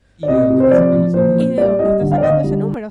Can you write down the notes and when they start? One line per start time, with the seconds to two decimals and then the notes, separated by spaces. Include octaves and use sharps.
0.23 D5
0.28 C3 D#5
0.50 C3
0.60 C5
0.71 F3 D5
0.93 F3
1.14 A#2 C5
1.36 A#2
1.57 G3 D5
1.79 G3 D#5
2.01 D3
2.12 F5
2.18 D5
2.22 D3 D#5
2.44 G3